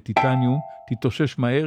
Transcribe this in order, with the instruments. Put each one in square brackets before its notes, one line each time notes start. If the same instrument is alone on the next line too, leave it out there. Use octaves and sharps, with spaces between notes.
[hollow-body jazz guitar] E5 F5 G5 A5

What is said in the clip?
טיטניום, תתאושש מהר